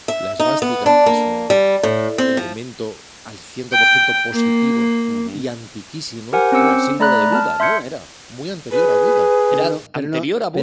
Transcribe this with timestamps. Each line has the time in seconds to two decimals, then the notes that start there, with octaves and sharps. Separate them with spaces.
0.08 E5
0.40 D#4
0.62 B3
0.86 D4
1.06 A#3
1.50 G3
1.83 A2
2.18 C4
2.37 F3
3.72 G5
4.33 A#3
6.33 G4 A#4 C5 F#5 G#5
6.52 C4 C#4 C5 D6 E6 C#7
7.00 A3 D5 A#5 B5 F#6
7.32 A5 F6
7.60 E5 C6 G6 G#6 C#7
8.72 G#4 B4